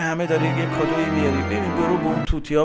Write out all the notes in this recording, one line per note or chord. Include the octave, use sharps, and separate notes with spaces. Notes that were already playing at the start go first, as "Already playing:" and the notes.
C3 F3 C#4 A4 F#5 A#5
D#4 E4 G4 D#5 E5
F2 G3 B3 G4 A#4 C7
D#3 A3 B3 C4 D4 E4
A2 C#3 A#3 E5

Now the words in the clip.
همه داری یه کادویی میاری. ببین برو به اون توتیا